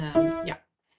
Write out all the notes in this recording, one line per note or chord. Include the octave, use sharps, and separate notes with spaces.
E4